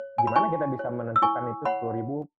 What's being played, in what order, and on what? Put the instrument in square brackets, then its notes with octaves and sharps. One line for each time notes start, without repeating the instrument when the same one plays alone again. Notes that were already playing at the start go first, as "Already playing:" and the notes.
Already playing: [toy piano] C#5
G#5
B5
E4 G#5 C#6
C#5
E6
E4 G#5 C#6
C#5 F#5 B5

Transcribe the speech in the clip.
gimana kita bisa menentukan itu 10.000